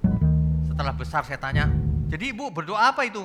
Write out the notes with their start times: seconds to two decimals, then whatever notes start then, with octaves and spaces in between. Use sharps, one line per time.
0.04 D#1 A1 F#3 G#3
0.21 D2 D#3
1.52 D#1 G#1 D2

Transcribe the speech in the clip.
Setelah besar saya tanya, jadi ibu berdoa apa itu?